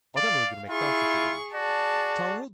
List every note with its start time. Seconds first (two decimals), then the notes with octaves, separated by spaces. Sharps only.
0.17 D5 F5
0.70 E4 F4 G#4 C#6
1.54 F#4 G#4 D5 A5